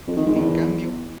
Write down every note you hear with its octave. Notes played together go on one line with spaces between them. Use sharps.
F2
D#3
G#2
E2